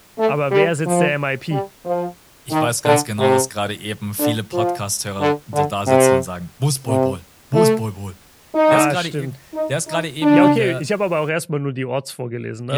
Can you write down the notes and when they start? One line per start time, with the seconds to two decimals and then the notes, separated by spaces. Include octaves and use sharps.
0.18 A3
0.51 G3
0.85 F3
1.52 G3
1.85 F3
2.52 D#3
2.85 D3
3.19 C3
4.19 D3
4.53 F3
5.20 D3
5.53 D3
5.87 C3
6.87 C3
7.54 A3
8.55 D#4
9.55 D#4
9.88 D#4
10.22 D4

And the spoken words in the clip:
Aber wer ist jetzt der MIP? Ich weiß ganz genau, dass gerade eben viele Podcast-Hörer so da sitzen und sagen, wo ist Bol Bol? Wo ist Bol Bol? Der ah, ist gerade eben, der ist gerade eben. Ja, okay, ich habe aber auch erstmal nur die Orts vorgelesen, ne?